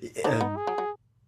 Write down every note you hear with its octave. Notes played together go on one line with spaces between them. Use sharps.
D3 D4 D#4
B3
G#4
F#3
F#3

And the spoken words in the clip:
Ähm,